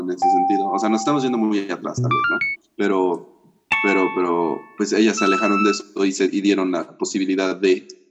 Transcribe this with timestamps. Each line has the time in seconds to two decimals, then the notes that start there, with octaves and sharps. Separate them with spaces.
0.22 G5
1.98 B2
2.11 D6
2.24 F6
2.41 C#7
3.72 A5 C#6
5.17 E6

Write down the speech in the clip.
En ese sentido. O sea, nos estamos yendo muy atrás, tal vez, ¿no? Pero, pero, pero, pues ellas se alejaron de eso y, se, y dieron la posibilidad de